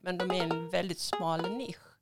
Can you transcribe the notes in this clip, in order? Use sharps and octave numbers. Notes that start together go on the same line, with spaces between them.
B4
G#4
A#4
A#4
G#4
B4
A#4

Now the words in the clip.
Men de är en väldigt smal nisch.